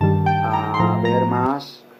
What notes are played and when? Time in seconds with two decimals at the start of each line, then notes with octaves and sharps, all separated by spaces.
0.01 G2 D#3 G3 A5
0.26 G5
0.54 A#5
0.74 C6
0.80 A2 F3 A#5
1.05 A#5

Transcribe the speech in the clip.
a ver más,